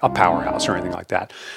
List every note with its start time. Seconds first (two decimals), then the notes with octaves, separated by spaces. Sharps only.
0.05 C2 F4
0.19 D#4
0.25 A3 C4
0.32 D4
0.44 G3 D#4
0.58 D#4
0.63 D3
0.71 D4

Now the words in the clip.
a powerhouse or anything like that.